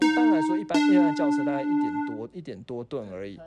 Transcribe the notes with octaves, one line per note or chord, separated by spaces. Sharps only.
D#4
D4